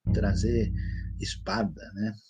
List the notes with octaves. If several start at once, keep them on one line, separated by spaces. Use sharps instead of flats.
A1 F2 G#2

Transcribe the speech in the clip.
trazer espada, né?